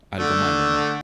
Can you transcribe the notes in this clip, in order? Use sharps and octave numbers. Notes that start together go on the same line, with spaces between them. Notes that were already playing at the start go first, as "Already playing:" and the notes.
D3 A3